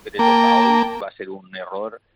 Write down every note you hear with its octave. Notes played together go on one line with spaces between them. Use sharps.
A#3 G5 A5